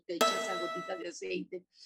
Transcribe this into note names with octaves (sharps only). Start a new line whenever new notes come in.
E5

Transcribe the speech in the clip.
Usted echa esa gotita de aceite